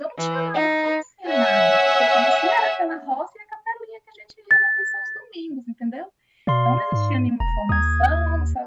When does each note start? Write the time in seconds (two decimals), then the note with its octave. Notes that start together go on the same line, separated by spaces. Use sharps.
0.18 E3
0.54 D#4
1.29 C#5 E5 F#5 G#5 E6
4.51 A6
6.47 B2 D5 F5 C6
6.92 G#2
7.40 E1 A#5
7.69 D#2 D#6 G#6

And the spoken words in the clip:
Eu não tinha nada, eu não conhecia nada. O que eu conhecia era aquela roça e a capelinha que a gente ia na missa aos domingos, entendeu? Então, não existia nenhuma informação, não,